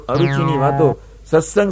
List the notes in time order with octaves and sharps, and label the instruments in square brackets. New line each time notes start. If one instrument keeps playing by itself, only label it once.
[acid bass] C#3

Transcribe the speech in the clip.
અરુચિની વાતો સત્સંગ